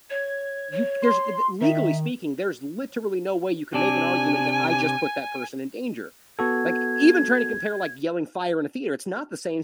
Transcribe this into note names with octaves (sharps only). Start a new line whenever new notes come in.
C#5 G#6
C#5
C6
D#3 E5
C3 D4 G#5
B3 F#4 A4 G#6